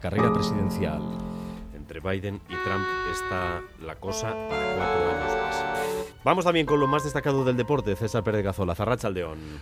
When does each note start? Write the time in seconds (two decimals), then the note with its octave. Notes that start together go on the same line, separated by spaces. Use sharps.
0.17 F1 G#4 D6 D#6 A#6
2.51 F#4
4.07 A3
4.50 D3 F#3 F5
4.79 A#3 A4 F#5 G#5
5.20 G4 A5
6.67 C5
7.38 A#5